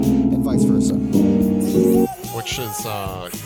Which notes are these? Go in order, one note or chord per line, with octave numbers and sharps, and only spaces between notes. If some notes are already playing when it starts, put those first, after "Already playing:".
Already playing: C#2 C3 E3 A3
D2 C3 E3 G#3
G2 E3 G3 A#3 D#4
F#3 A#3 C#4 F#4